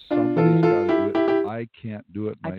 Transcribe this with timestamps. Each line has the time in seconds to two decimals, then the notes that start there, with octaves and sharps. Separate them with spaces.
0.11 D4 F4
0.36 E3 F4 A4
0.63 F4 A4
0.89 E4 G4
1.15 E4 G4
1.28 E4 G4